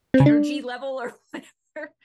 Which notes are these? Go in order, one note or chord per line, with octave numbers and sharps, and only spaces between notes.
C4
C#3
D4